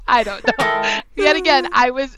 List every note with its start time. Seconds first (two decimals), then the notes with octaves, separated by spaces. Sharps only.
0.44 A4
0.60 G#3 E4 A4 A#4 G5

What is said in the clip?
I don't know. Yet again, I was.